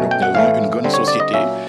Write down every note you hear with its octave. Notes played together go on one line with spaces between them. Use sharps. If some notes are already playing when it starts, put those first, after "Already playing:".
Already playing: B2 F#3 A3 C#4
G5
F#5
A2 E3 A3 F5
D3 G3 C4
C#5
D5
D#5
A#2 F#3 A#3 C#4 E5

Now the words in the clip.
Donc nous avons une grande société